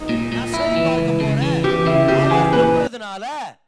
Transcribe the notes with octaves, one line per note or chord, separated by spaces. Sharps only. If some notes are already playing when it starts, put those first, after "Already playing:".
Already playing: D#4
A#2
A#2
E4
E3
C#2
C#3
E3
E3 G4
C#3 E4
C#3 G4
E3 G#4
A#2 B4